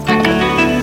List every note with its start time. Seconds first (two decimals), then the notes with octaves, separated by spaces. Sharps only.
0.09 A3 F#4
0.25 F#3 E4
0.41 B3 F#4
0.58 B3 E4